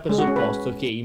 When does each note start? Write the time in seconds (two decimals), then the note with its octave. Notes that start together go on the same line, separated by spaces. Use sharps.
0.09 G#3
0.18 F#4
0.27 C#4
0.36 B4